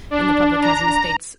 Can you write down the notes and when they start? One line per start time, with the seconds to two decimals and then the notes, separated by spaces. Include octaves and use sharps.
0.11 D4
0.62 A#5